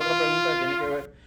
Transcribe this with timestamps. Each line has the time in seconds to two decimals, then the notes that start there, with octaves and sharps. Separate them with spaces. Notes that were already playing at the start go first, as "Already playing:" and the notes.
Already playing: F4